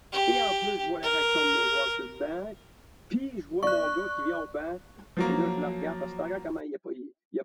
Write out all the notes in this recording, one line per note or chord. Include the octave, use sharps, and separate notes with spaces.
G4
A#4
D5 C#6 F#6
F3 F#3 A#3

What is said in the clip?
et en plus, je vois la réaction de mes joueurs sur le banc, puis je vois mon gars qui vient au banc, puis là, je le regarde, parce que regardes comment il n'a pas, il, il a